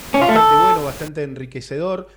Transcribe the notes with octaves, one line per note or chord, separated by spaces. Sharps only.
C#4
F4
A3
A4